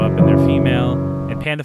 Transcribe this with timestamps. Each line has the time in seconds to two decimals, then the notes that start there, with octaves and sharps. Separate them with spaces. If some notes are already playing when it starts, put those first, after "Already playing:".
Already playing: F#2 C#3 E3 E4
0.19 F#2 C#3 E3